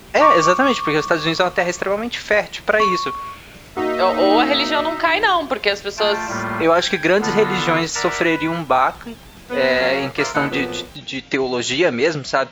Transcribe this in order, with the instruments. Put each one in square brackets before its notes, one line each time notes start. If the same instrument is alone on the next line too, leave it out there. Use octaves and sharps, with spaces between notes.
[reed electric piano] C#6 D6
[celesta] C#6
[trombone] A#3 [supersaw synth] D#4 [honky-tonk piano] F#4 [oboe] E5
[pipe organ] A3 F4 G5 A5
A2 G3 A3 A#3 F4
G5 G#6
D3 B3 F4 A4
A#4 D5 E5 F#5 A5 A#5
B4
[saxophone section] B3
F#3 A#3 C#4
F4 A#4 C5 D5 E5 F5
D#2 D3 E4 B4 D#5 F#5
F2 A#2 F3 F#3 B3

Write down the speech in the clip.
É, exatamente, porque os Estados Unidos é uma terra extremamente fértil para isso. Ou, ou a religião não cai, não, porque as pessoas. Eu acho que grandes religiões sofreriam um baque é, em questão de, de, de teologia mesmo, sabe?